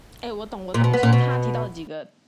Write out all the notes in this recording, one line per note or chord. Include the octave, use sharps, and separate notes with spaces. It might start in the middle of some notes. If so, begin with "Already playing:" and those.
A#2
B2
B3
A#2
B2